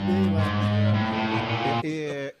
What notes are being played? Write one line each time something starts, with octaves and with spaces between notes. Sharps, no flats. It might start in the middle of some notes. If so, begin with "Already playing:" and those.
Already playing: G2
G#2
A2
A2
A#2
A2
A#2